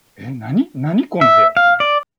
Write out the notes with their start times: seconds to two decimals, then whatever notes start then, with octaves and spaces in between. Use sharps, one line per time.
1.21 E5
1.57 F5
1.80 D5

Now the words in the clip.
え、何？何この部屋と思って。